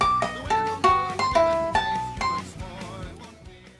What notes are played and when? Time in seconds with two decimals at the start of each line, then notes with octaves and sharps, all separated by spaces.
0.01 D6
0.22 D#5
0.50 A4
0.84 F#4
1.19 C6
1.35 E4
1.75 A5
2.21 C6